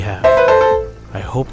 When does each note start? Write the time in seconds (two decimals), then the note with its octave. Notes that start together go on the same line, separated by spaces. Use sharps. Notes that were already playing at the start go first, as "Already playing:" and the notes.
0.24 C5 E5
0.37 B4
0.48 A4 C5
0.61 A4